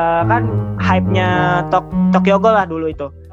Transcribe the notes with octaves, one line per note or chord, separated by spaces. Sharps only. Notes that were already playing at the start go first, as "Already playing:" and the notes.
A2
G#2
F#2
G#2
D#3
F#3